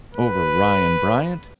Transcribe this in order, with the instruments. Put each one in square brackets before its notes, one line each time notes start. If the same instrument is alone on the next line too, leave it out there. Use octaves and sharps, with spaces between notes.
[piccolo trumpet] B4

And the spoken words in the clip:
over Ryan Bryant.